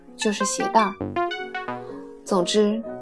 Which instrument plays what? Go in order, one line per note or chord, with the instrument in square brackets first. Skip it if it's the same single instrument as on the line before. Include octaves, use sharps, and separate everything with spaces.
[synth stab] A5
C5
G4
D6
G1
F4
F#5
F#4
B2